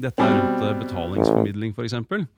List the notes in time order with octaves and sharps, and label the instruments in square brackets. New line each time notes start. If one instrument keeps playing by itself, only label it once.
[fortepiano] B2 G3 C4
[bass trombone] A1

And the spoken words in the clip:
Dette er rundt eh, betalingsformidling f.eks.